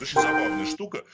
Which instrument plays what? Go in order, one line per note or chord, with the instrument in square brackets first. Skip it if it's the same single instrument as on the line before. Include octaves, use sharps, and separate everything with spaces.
[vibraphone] D#4 [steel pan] A#4 G5 C6